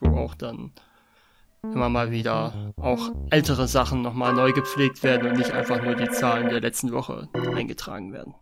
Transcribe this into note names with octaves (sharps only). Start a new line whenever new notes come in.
D#2
A3
B1
A#2
D#3
G#2
D#2
A#3
C#2
E3
E2
A#1
D2
G4 C5 C#5 G5
A#3 B3 B4 C5 D5
B2 E3 D4 F4 F#4 B5